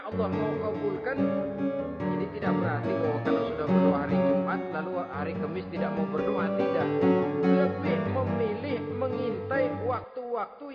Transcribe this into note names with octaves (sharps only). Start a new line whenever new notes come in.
F#2
D3 A#3 E4
F#2
D3 A#3 E4
D2
C#3 G3 C#4
D2
C#3 G3 C#4
E2
D3 F#3 A#3
E2
D3 F#3 A#3
A#2
A#3 C#4 E4
A#2
A#3 C#4 E4
E2
C#3 F#3 C#4 G4
E2
C#3 F#3 C#4 G4
F#3
C#4 F#4
F#3
C#4 F#4
F#2
E3 G3 A#3
F#2
E3 G3 A#3
G3
C#4 G4 B4
G3
C#4 G4 B4
D3
F#3 C#4 F#4
D3
F#3 C#4 F#4
G2
E3 G3 A#3
G2
E3 G3 A#3
G2
D3 A#3
G2
D3 A#3
G2
E3 A#3 D4
G2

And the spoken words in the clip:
Allah mau kabulkan. Ini tidak berarti bahwa kalau sudah berdoa hari Jumat lalu hari Kamis tidak mau berdoa, tidak. Lebih memilih mengintai waktu-waktu